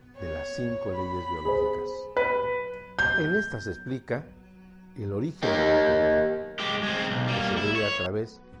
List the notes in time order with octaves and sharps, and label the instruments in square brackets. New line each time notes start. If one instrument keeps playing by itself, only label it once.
[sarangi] C#5
B5
[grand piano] G#4 C5
[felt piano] B4
G6
[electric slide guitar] G4 A#4 D#5 G5
[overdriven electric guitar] G#3 G4
G#3 C4
B1
G3 A#3
E4
C#5